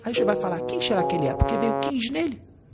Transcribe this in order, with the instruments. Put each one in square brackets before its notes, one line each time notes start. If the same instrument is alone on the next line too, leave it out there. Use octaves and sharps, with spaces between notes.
[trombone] D#3 [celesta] D#4 F#4 B4
[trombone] B2
[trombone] C#3 [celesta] F#4 B4 D#5 G#5
[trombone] C#3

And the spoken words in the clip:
Aí você vai falar, quem será que ele é? Porque veio 15 nele.